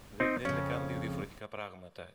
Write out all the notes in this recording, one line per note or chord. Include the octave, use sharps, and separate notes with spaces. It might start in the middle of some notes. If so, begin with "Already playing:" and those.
C4 D#4
F2 C#3 C#4